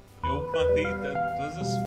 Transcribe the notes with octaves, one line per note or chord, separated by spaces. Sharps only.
E2 B4
B4
B2 G3
F5
E2 F5
B2 G3